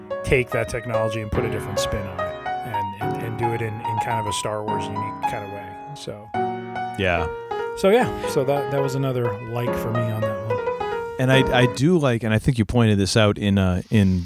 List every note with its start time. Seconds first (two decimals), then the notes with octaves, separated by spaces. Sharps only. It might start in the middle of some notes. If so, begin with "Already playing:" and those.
Already playing: G#2 F#3
0.10 C#5
0.52 D#5
0.94 C#5
1.35 C#2 B2 G#3
1.77 C#5
2.19 D#5
2.46 F#5
2.74 A#5
3.01 D#2 C#3 F#3 F#5
3.43 G#5
3.84 A#5
3.97 G#5
4.10 A#5
4.26 B5
4.68 F#2 D#3 G#3 A#5
4.96 B5
5.23 G#5
6.34 A#2 F#3 F#5
6.75 F#5
7.17 A#4
7.51 G#4
7.59 A#4
8.00 G#2 F#3 G#4
8.23 B4
8.28 A#4
8.56 G#4
8.78 B4
8.83 A#4
9.25 B4
9.67 F2 F3 G#3 C#5
9.95 D#5
10.22 C#5
10.50 B4
10.58 A#4
10.66 B4
10.80 G#4
10.92 A#4
11.33 F#2 C#3 G#3 A#4
11.61 B4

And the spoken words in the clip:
take that technology and put a different spin on it. And, and, and do it in, in kind of a Star Wars unique kind of way. So yeah. so yeah, so that that was another like for me on that one. and I I do like, and I think you pointed this out in uh in